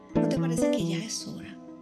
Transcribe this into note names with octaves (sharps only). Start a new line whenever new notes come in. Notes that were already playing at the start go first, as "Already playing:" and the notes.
E3 A3 D4
E3
B3 D4
E3